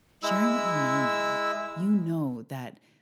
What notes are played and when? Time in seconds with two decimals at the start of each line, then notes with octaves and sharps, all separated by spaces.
0.23 G#3 E4 E6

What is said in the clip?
sharing what you know now. You know that